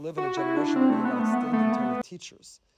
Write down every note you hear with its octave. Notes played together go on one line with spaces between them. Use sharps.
F#4
E4
D4
C4
A3
B3
A3
B3
A3
B3